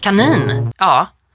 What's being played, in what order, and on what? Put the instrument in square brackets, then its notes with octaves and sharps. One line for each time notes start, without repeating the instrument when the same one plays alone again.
[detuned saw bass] A#2 [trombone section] C#3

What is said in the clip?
Kanin, ja.